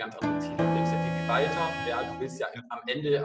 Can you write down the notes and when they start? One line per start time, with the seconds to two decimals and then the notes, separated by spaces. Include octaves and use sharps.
0.21 E2 D4
0.59 E2 E3 C#4 C5 D5 G#5